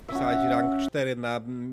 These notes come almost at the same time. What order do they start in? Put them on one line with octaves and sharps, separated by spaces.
E5 C#4 F#4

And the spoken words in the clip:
Wpisałaś rank 4 na